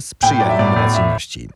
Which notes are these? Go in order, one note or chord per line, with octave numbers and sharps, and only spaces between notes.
A2 G5
F#3 D5
E5
A2 D5
A2
E5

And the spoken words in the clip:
sprzyja innowacyjności.